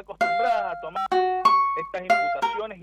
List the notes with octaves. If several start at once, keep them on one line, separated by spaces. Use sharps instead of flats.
F5
F#4
C#6
F5
A#4